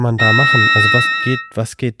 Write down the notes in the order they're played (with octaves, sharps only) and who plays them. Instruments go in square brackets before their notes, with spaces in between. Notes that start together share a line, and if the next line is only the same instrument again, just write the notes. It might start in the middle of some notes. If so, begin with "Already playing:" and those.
[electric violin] E6 A#6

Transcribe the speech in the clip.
man da machen? Also was geht, was geht